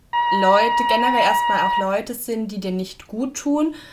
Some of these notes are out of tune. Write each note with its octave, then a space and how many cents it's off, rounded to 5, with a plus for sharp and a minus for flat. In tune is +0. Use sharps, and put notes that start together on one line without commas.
A#5 +40